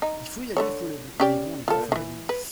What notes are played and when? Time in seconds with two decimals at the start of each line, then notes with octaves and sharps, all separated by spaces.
0.02 D#4
0.57 D3 A4 C#5
1.20 C#4 G4 D5
1.68 F4 A4
1.92 D#3 E3
2.29 B4